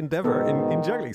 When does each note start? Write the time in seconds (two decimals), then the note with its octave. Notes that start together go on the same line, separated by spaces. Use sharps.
0.24 G#2 B2 D#3 B3 A4